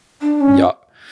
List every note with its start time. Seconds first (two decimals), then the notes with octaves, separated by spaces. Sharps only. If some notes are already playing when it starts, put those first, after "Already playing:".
0.22 D4
0.41 C#4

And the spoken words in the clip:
ja